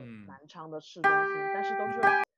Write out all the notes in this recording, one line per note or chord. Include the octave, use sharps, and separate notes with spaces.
G4
G4 G#5